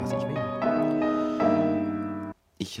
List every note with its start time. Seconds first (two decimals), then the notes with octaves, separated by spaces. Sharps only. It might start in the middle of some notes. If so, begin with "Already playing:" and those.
Already playing: B2 G3 C#4
0.10 C#5
0.36 D#5
0.62 D#3 G#3 B3 D#4 E5
1.02 D#5
1.40 G2 D#3 A#3 E5